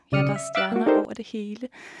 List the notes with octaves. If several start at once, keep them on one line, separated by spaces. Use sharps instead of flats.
B1 C#3 D5 D#6 F6 C#7
E5
E5 F5 D6 E6 F#6 A6
A#3 F#4
D4 D#4 G4 A4 A#4 C5